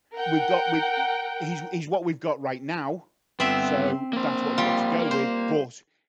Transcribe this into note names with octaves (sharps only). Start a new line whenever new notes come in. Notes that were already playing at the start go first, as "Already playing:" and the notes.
A#4 F#5 G5
G2 B3 C4 E5
A#3 C5
G3 F4
A#3
C5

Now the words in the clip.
We've got we he's he's what we've got right now, so that's what we've got to go with. But